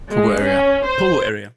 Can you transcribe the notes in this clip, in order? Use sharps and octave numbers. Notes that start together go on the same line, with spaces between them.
G#3
C#4
C5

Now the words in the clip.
Pogo Area. Pogo Area?